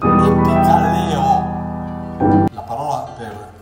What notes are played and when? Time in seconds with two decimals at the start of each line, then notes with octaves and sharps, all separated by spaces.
0.02 E2 B2 G3 B3 D#6
0.13 D#6
0.20 C#6
0.38 B5
0.48 E5
0.56 G5
0.83 G#5
2.20 G1 G2 E3 G3 G5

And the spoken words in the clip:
epicaleo, la parola per